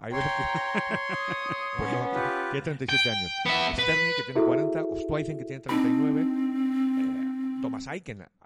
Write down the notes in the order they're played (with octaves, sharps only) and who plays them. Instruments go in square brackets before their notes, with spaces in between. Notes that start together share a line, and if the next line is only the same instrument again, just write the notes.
[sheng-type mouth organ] C#5 C6 [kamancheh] G5 A#5
[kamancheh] D#6
B3 C#4
[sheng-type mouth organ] F4 G4 B4
[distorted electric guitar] G5
B3 E5
B4
[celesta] E4 F#4 G#4 A4 E5
[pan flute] C4 [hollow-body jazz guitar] D4 D#4 B5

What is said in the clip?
Hay veces que... pues no, tiene 37 años. Sterny, que tiene 40, Ostweizen, que tiene 39, eh, Thomas Aiken, eh,